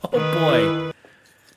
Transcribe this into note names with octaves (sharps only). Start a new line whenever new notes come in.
D#3 B4
E3